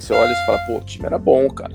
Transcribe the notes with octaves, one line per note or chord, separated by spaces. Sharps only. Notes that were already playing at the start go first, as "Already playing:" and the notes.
F5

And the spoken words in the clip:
Você olha e fala, pô, o time era bom, cara.